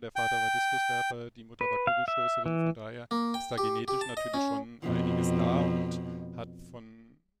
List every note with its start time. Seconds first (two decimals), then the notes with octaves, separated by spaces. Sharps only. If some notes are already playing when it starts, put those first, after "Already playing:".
0.16 G5
1.61 B4
1.87 F5
2.08 E5
2.46 E3
3.11 A#3
3.34 G5
3.58 G4
3.88 G4
4.01 A5
4.17 D#5
4.34 C#4
4.83 F2 B2